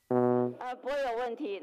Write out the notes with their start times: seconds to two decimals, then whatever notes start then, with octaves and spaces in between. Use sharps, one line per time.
0.11 B2